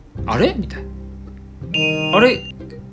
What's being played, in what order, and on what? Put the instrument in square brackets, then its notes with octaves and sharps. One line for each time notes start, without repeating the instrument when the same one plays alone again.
[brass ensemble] D#3 [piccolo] D#7 [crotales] F7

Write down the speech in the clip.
あれ？みたいな。あれ？